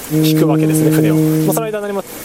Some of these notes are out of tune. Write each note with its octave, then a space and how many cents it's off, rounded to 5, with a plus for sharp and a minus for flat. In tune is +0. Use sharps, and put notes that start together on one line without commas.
D#3 +5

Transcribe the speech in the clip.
引くわけですね船を、まあ、その間何も